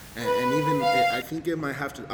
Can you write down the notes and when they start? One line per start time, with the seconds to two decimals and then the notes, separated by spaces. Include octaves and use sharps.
0.24 B4
0.82 F5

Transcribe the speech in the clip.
and, and even it, I think it might have to.